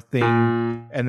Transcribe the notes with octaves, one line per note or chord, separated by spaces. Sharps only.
A#2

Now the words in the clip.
thing and